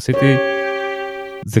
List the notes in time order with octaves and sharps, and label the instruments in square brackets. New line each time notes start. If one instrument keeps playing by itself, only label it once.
[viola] G4 [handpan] C#5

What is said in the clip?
סיטי, זה